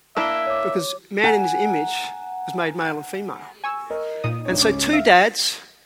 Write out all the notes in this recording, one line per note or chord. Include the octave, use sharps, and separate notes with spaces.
A#3 D4 E4 E5 A#6 D7 G7
C#5 D6
F#5 G#5 A#5
G#5 C#6 E6
A#4 D#5
A#2 D#4 D#6
G#1 D4 C#5
C#2 C#4 D6
E5 F5